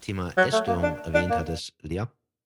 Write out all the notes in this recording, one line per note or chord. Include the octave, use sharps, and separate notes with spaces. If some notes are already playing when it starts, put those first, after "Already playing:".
F#3
A3
A#3
D4
D4
A#3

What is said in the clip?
Thema Essstörung erwähnt hattest, Lea